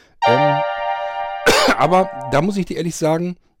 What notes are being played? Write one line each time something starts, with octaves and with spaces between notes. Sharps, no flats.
D5 F5 G5 A#5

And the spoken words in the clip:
Ähm, aber da muss ich dir ehrlich sagen,